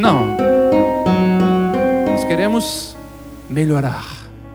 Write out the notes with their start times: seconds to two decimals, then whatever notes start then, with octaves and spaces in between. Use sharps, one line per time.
0.05 F#4
0.39 C4
0.72 D#4
1.06 F#3
1.40 F#4
1.73 C4
2.06 D#4